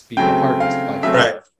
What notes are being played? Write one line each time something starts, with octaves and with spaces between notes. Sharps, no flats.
C#3 F#3 A3 C4 G5
F5
C#3 F#3 A3 C4 E5